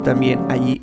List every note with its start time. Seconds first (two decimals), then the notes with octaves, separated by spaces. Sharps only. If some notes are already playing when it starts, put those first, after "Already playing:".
Already playing: G#2 C#3 G3 A3
0.11 C#3
0.35 F#3
0.58 G#3